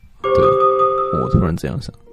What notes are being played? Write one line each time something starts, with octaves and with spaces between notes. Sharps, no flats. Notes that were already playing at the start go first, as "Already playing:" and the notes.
G4 C5 D6
D#6
D#6
D#6
E6